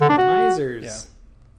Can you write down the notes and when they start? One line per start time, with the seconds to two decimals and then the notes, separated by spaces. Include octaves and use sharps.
0.01 D3
0.09 D4
0.18 F#4